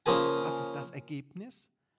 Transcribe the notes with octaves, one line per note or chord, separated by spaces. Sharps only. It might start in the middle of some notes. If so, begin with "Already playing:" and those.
C#3 F3 A#3 G#4 G#5